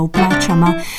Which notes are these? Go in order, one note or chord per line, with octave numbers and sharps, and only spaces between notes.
F3 G#3 A3 F#4
C3 G3 D4
C4
E4